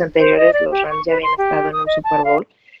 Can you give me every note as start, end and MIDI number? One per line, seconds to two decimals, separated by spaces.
0.19 0.37 72
0.37 0.51 75
0.53 0.64 74
0.71 0.83 67
0.90 1.02 85
1.08 1.18 71
1.23 1.34 84
1.38 1.69 67
1.73 1.83 87
1.86 1.98 75
2.04 2.22 81
2.25 2.35 77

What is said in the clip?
anteriores los Rams ya habían estado en un Super Bowl,